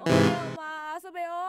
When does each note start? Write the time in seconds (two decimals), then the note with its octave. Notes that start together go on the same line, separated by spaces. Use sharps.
0.06 E3
0.09 C3
0.12 G#2